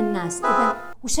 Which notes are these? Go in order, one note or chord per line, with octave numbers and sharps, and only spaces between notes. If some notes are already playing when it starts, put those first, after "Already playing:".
Already playing: F4
C4 G#4 B4 E5